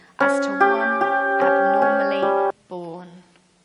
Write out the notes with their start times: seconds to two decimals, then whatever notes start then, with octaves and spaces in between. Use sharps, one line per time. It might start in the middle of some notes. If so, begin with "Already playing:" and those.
0.20 C#4
0.60 G4
1.01 G4
1.41 C#4
1.82 C#4
2.22 G3